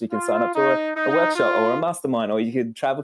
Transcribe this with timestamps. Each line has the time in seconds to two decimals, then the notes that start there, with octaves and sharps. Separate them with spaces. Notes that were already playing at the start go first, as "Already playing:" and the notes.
0.12 F4
0.54 D#4
0.95 D#4
1.35 F4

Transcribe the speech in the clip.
You can sign up to a, a, workshop or a mastermind, or you could travel